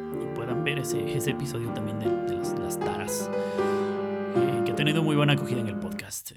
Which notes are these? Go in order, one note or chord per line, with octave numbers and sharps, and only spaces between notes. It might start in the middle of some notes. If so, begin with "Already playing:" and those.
Already playing: D#2 G4
D3 F3
D#2 F4
D3 F3
D#2
D#3 G3
D#2 F4
D#3 G3
G#2 G#4
B4
G3
B4
G#2 G4
G3
G2 F4
F3 G#3
G2
F3 G#3